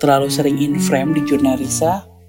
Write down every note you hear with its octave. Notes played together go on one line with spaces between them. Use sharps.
C#3
F#3
D4
A#2